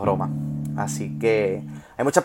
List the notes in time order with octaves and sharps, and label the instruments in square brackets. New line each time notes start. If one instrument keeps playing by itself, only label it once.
[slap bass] D3 A3 C4 C#4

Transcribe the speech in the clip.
Roma. Así que hay muchas